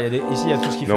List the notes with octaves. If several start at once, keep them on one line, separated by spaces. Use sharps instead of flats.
A#3 B3 D4 G4 C5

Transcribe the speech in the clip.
Il y a des, ici, il y a tout ce qu'il faut.